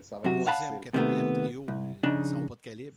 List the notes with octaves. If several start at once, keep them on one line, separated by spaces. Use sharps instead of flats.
F#2 C3 F#4
C#5 F5 F#5 A5 B5
D#2 C3 D#3 G3 A3 B3
C2
F2 C#3 D4 D#4